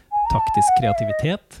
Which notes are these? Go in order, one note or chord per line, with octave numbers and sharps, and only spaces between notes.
G#5
A#5
A5
G#5
F#5
F5
E5
D#5